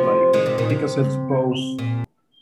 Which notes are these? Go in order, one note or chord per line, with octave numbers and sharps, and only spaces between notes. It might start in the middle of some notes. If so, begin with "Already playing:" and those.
Already playing: C3 F3
D#3 G#3
C3 F3
A#2 D#3
C3
A#2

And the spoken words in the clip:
Like because it's both,